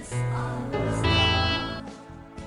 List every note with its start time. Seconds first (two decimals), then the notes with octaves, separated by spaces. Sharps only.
0.12 B2
0.73 A1 D4 G#4
1.04 F2 D4 E4 G4